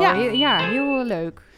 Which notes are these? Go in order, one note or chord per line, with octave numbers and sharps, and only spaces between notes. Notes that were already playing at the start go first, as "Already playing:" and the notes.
F#5
C#3
F#7
G#4 A4 C5 E7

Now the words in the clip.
Ja. Ja, ja heel leuk.